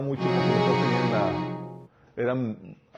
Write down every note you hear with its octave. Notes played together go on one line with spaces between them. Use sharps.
C3 F3 F#3 D#4 F#4 G#4